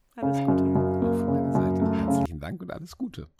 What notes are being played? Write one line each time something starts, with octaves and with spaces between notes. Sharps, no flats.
C#3
F#2
F#2
A#3
C#3
F#2
A3
C#3